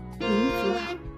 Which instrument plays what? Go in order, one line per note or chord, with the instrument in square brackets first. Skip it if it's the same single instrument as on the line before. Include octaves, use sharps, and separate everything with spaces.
[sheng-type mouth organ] A#3 [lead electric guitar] F4 [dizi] C5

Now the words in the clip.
民族好，